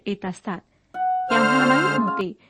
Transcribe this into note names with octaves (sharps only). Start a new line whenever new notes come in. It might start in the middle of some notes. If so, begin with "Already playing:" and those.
F#5
D3 A3 C5 F6
C#4 F4
G#3
F5